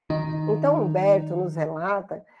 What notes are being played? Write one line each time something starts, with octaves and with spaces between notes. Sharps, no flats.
D#3 D#4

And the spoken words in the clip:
Então, Humberto nos relata